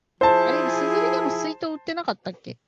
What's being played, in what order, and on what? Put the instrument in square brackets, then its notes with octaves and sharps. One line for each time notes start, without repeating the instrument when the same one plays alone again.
[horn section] F3 E4 G#4 [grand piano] C5 A5